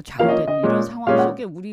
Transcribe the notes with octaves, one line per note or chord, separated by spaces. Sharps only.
F3 A#3 C#4 F5
D#5
D#5
A#2 G#3 C#4
A#2 G#3 C#4 F5
F#5